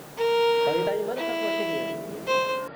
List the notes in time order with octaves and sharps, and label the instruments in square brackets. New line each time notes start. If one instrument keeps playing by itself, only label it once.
[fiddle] A#4
E4
C5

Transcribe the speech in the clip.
Kalau ditanya mana fatwa Syekhnya?